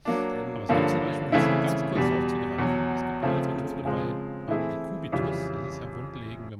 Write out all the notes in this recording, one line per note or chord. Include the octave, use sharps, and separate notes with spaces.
F#3 A#3 D4
G2 D3 F3 A#3 C#4
C#3 E3 A3 C4 E4
E2 B2 G3
E2 B2 F#3
C#3 F3 A3 C4
C#3 F3 G#3 C4
E3 A3 C4 E4 G#4
F2 C#3 E3 G3